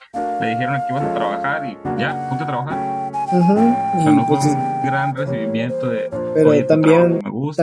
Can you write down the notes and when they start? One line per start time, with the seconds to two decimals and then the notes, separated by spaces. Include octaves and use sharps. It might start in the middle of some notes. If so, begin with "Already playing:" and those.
0.14 A3 D4 F#4 A#4 F5
1.00 F3 G#3 C#4 F4 A4
1.85 C#3 F#3 A#3 D4 F#4 F#5
1.96 F5
2.08 G5
2.12 F#5
2.70 C#3 F#3 A3 C#4 G5
3.13 G#5
3.27 G5
3.40 G#5
3.56 A2 F3 G#3 C#4 F4 G5
4.41 C#3 E3 G3 A#3 D4
5.17 C5
5.26 E3 G3 A#3 C#5
5.69 C5
6.12 A#2 F3 A#3 D4 F4 C5 C#5
6.98 F#3 A#3 D#4 F#4